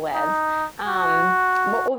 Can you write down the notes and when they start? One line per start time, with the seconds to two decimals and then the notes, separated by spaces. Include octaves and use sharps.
0.14 D#4
0.87 F#4